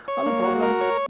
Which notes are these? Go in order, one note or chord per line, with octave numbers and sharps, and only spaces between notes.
C#5
A#3
F#4
A#4
C#5